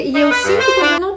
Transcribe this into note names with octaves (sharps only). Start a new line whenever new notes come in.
D#4
B4
G2
C5
D4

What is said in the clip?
e eu sinto quando eu não